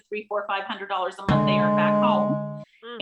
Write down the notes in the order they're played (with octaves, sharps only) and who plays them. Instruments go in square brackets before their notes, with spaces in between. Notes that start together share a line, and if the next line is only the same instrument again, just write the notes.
[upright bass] D3 [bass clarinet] G#3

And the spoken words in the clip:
three, four, five hundred dollars a month they earn back home Mm.